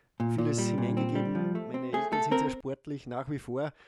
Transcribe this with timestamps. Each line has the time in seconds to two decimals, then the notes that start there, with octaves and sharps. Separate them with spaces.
0.20 A#2
0.38 A#2
0.58 G3
0.78 A#2
0.97 C4
1.15 G3
1.35 F3
1.55 A3
1.74 C4
1.93 A3 G#4
2.12 A3 A4
2.31 C4 A#4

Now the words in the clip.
vieles hineingegeben. Meine Eltern sind sehr sportlich nach wie vor.